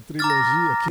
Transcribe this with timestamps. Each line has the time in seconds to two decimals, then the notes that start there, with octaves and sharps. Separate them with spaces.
0.19 A#5 D6 F6 A6
0.30 A#6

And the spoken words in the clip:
trilogia que